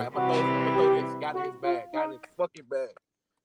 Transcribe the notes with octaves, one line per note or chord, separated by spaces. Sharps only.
C3 E3 G3 F#4
G4
F#4
F4
D#4